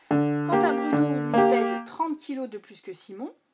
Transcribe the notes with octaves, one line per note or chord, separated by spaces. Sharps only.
D3
A#3 G4
D3
A#3 G4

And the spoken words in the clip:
Quant à Bruno, lui pèse 30 kilos de plus que Simon.